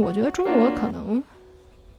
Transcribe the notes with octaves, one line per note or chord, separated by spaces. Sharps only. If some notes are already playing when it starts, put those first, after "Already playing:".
F#4
A#3 C#4 D4 F4 F#4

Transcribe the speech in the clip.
我觉得中国可能